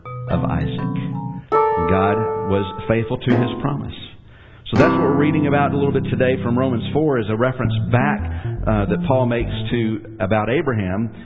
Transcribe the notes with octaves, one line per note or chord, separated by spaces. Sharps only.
B2
B2 D3 F3 F#3 A3 C4
A4
C3 D#3 F#3 B3 C#4
G#5 A#5
A4 A#4 D5
A3 B3 C4 D#4 F4 G#4
G2 C3 E3
A2
A#2
G#3
E2
A#2
F#1
F3
A#2
G1
A2
A#2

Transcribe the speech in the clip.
of Isaac. God was faithful to his promise. So that's what we're reading about a little bit today from Romans 4 is a reference back uh, that Paul makes to about Abraham